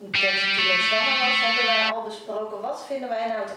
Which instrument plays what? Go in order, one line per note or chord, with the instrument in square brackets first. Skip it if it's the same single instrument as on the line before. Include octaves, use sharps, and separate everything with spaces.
[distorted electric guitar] G3
A3